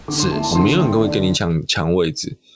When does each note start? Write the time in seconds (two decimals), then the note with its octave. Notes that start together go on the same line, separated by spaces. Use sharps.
0.08 D3 D6
0.20 C6
0.32 A3 A5
0.35 E4
0.44 A5
0.55 D3 C6
0.67 A5
0.79 A3 G5
0.83 E4
0.91 E5
1.02 D3 D5